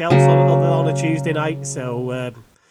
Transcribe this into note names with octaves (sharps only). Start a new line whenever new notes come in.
C#3 F#3 A#3